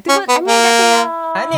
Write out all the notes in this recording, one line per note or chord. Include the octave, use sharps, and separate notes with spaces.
C#4
B3
A#3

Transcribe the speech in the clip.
두 분 안녕히 가세요. 안녕.